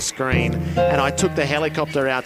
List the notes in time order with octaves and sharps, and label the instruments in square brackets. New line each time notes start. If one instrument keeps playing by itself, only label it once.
[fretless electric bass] E2 D3 F3
[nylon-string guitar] G#4 C5 F5
D#3